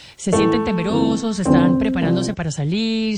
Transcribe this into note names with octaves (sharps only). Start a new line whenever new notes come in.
A1 A2 E3 A3
G1 F2 E3
F1 E2 D3 F3 C4
C2 C3 F3